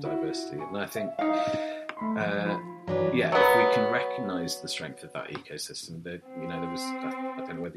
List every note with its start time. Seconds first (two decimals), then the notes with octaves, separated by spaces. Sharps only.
0.04 E4 F#4
0.59 G#5 C#6
0.96 E5
1.19 D#4 F5
1.97 A3 B5 C6
2.20 F3
2.45 F4 B5
2.87 G2 E3 F#3 D4 B4 A#5
3.32 F#3 B3
6.28 C4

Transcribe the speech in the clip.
diversity. And I think, uh, yeah, if we can recognise the strength of that ecosystem, that you know, there was I I don't know whether